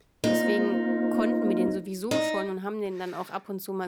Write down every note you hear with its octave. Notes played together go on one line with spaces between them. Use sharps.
A#3 C4 D#4 F4
D#4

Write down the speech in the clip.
deswegen konnten wir den sowieso schon und haben den dann auch ab und zu mal